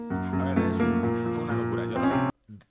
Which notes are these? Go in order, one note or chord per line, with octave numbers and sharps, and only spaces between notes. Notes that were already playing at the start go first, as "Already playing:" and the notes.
Already playing: A#3
F#2
F#2
F3 A3
F3 A#3
A#2
F3
A#2
F3
F3 C4
C#4
C3 C4